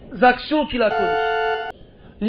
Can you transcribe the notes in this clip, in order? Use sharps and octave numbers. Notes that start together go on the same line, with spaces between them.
A4 F5 F#5